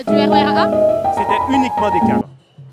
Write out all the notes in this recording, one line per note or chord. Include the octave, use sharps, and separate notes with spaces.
B2 G#3 B3 D#4 E5
G#5
E5
D#5
E5
G5
A#5
B5
A#5
G#5
A#5
G#5
A#2 G#3 C#4 G5